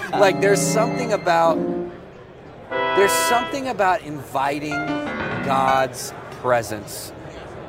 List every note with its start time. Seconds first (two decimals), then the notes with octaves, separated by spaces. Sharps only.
0.12 G2 C#3 E3 E5 C7
1.44 F#1 F3 D4
2.71 C3 E4 B4
4.71 F5
4.88 D4
5.06 D2
5.20 D1
5.31 B1
5.68 F#5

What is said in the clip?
like there's something about, there's something about inviting God's presence